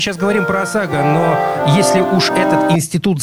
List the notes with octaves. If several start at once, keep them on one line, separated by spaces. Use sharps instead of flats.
A#2 F3 A#4
D3 F3 G4
G4
C3 F3 D4
C3 G3 D#4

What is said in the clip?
сейчас говорим про ОСАГО, но если уж этот институт